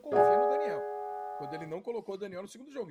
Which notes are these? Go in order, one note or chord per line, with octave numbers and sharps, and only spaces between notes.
G#4 D5 F#5 G#5